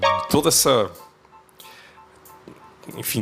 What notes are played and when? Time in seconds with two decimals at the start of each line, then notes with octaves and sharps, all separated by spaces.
0.03 C#5 D#5 A#5 C#6 D6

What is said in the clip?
de toda essa enfim,